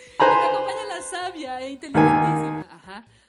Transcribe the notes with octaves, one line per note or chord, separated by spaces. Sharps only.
B4 C5 G#5 A#5 B5
D#2 D#3 A#3 G#5